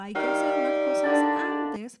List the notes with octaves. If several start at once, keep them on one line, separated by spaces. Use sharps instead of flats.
D#3 G3 F5
D3 D4 D5 A5